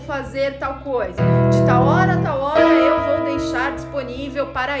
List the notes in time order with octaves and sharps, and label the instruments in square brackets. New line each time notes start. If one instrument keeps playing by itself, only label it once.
[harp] E2 B2 E3 G3
[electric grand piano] E4 A#4 D#5 E5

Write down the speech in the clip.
fazer tal coisa, de tal hora a tal hora eu vou deixar disponível para